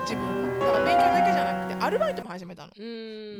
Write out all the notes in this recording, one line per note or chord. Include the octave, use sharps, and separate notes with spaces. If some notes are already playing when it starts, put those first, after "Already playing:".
Already playing: E2 C5
B2
G3
B2
E3 C#5
F2 B4
F5
E3 G5
F#3 F5
F#3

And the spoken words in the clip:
自分を。うん。だから勉強だけじゃなくてアルバイトも始めたの、うん。